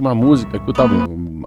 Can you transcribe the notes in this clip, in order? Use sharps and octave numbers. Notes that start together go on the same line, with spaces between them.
E1 C#3 E5 C#6
C2 G#2
F3 A#3 B3 C#4 B4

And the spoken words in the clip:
uma música que eu estava vendo,